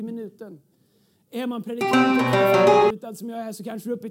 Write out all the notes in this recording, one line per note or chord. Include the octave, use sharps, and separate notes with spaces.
G4
C4
B2
G3
F#3
G#4